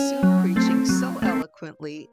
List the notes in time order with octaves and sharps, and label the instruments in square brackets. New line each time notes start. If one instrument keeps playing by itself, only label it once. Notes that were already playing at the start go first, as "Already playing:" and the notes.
Already playing: [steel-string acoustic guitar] C#4
[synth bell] F#3
A3 C4
F#3
A3 C4